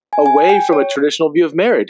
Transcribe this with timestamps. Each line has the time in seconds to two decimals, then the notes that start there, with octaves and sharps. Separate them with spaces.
0.13 G#5
0.26 G#5
0.49 G5
0.73 C#5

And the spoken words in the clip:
away from a traditional view of marriage.